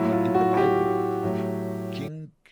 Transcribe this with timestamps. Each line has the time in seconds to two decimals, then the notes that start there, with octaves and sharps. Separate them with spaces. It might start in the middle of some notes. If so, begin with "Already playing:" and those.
Already playing: A2 F#3 E4
0.12 F4
0.35 F#4
0.57 G4
1.23 A2 F#3